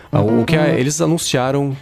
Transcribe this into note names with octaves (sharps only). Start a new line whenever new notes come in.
D3
A#3
E3